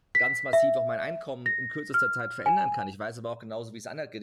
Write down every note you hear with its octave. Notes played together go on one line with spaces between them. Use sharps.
B6
E5
A#6
F6
G#5